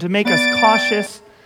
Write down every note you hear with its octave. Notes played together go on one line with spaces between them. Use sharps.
B3 D5 A6 D7
G5